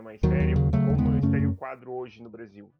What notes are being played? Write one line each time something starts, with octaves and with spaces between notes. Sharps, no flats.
D#2 D#3 F#3
D#2
C#3
C#3 F#3 A3
D#2
G#3 B3
C#3
F#2 A3 C#4
F#2